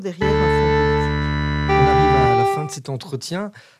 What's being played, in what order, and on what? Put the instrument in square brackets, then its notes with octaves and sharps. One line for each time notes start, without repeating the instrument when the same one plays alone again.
[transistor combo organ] D2 B5 [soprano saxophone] A4
[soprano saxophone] G4